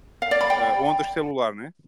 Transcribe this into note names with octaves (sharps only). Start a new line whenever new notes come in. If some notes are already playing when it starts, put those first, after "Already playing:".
F5
D5
B5
G5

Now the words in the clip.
ah, ondas celular, né?